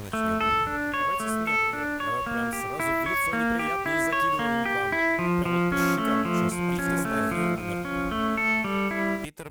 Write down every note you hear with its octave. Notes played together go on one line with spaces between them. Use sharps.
A3
A4
D4
C#5
A3
A4
D4
C#5
A#3
G4
E4
C#5
A#3
G4
E4
C#5
A#3
G4
E4
F3
F3
C#4
A3
F3
F3
C#4
A3
F3
F3
C#4
A3
A4
G3
E4